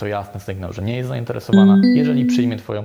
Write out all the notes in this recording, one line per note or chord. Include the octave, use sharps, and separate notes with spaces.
G3
B3